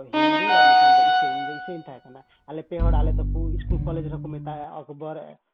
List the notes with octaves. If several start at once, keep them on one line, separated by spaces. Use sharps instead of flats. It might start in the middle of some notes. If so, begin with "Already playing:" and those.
D#4
F#5
G1
D3